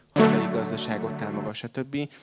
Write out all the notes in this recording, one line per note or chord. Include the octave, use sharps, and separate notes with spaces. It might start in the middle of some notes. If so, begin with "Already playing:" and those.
D3 F#3 A3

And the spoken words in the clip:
hazai gazdaságot támogat, stb.